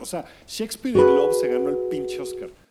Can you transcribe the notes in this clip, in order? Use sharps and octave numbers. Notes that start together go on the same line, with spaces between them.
F#4 G#4 B4